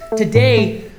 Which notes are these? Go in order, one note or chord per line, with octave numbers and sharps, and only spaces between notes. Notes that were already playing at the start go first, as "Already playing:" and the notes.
Already playing: E5
A3
A2
A3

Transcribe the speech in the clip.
Today,